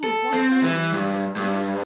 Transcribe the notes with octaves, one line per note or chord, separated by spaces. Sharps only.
A4
C4
E3
G2
G2